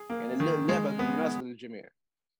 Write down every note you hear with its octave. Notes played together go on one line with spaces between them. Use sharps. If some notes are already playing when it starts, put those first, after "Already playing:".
Already playing: G#4
A#3
D#3
G#3
B3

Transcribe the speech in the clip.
يعني الل- اللعبة مناسبة للجميع.